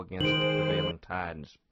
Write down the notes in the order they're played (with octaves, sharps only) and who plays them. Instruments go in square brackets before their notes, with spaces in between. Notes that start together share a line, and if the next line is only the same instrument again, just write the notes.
[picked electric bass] D#3 [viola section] G#3 C5 [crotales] D7 F#7